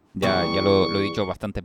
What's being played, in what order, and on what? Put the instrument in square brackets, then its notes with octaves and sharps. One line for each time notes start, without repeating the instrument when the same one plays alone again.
[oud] E2 G3 [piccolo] C#6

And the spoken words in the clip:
Ya, ya lo, he dicho bastantes